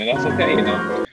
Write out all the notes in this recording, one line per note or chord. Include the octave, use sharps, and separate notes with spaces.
G#1 E2 C#3 F#4 A#5 F#6
G2 B2 G#6
C#4 D#4 A#4 C#5 D#5 C6
F3 G3 A3 F#4 C5
C#6 D6 F6 G6 A#6
E4 F#4 A4 B4 C5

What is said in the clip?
and that's okay. You know,